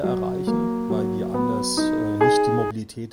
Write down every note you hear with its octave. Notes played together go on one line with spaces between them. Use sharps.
F#3
A#3
F#3
B3
D#4
G#4